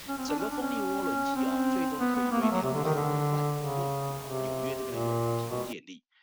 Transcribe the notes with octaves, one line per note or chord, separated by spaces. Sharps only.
C#4
C4
D4
C#4
D4
C#4
C#4
C4
B3
B3
A#3
A3
F#3
C3
D3
D#3
D3
C#3
C3
A#2
B2